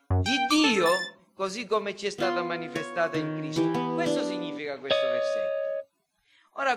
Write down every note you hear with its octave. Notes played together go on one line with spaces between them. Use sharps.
F#2
G5
D6
A4
A6
B3 F4 C6
C#5
D#3
E3 G4
B3
D4
C#5 D#5